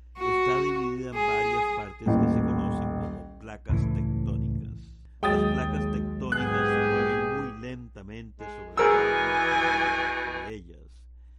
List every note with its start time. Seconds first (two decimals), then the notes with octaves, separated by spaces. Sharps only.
0.17 F#4
1.14 G#4
2.06 D#1 A1
3.69 C#2 A2 E3
5.23 D#2 F#3 G#3 G5 D#6 A6
6.32 G#2 A#3 B3 G4 G#4 F#6
8.39 G#3
8.77 B2 E3 G#4 A#4 G#5 E6